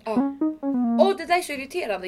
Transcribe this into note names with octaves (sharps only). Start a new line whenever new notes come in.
B3
C#4
D#4
C#4
B3
A#3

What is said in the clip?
Ja. Och det där är så irriterande.